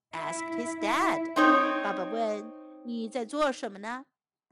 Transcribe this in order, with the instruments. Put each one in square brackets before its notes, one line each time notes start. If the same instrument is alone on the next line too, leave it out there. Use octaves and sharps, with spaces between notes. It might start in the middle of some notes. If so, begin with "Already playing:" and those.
[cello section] E4
E4
[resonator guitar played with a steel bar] C4 D#4 C#5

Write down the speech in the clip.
asked his dad. 爸爸问：“你在做什么呢？”